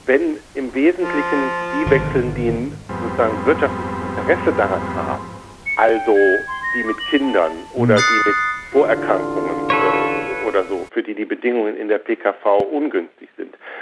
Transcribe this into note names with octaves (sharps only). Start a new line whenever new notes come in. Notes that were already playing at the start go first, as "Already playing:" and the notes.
F3
G#1 B2 D3
F2 G#2 G3 B3 C4
C#7
G5
G#6
C6
A#6
D6
F#7
A5
B5 D#6 F#6 A6 C7 C#7
A1 D3 F4
A4 B4 C#5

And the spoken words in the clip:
Wenn im Wesentlichen die wechseln, die ein sozusagen wirtschaftliches Interesse daran haben, also die mit Kindern oder mhm. die mit Vorerkrankungen äh, oder so, für die die Bedingungen in der PKV ungünstig sind,